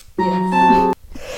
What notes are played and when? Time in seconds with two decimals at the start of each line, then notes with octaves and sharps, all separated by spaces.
0.18 F#3 A#5
0.52 C4 A5
0.61 F#4
0.70 G4
0.77 G#4